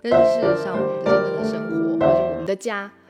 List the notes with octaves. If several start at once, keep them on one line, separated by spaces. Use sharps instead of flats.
F3 C5 E5
F3 A#4 D5
G3 C5
G3 A#4 D5
A3
E3
E2 C5 E5